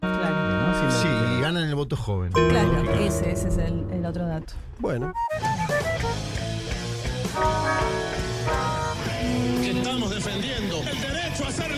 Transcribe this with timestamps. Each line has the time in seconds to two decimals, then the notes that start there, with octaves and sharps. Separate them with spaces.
0.03 F#3 D#4 F#4 A#4
2.35 G1 D#2 E3 F4 A#4 C6 G6
2.86 D#1 G2 E4 C#5
4.99 F#4
5.14 A#5
5.29 D#5
5.42 A5
5.58 A5
5.70 D5
5.84 E5
6.02 A#4
7.34 D4 D#4 F#4
7.63 C#4 D#4 C#5
7.80 E4 F#4 A4
8.45 C4 D4 A#4 D#5
9.19 B3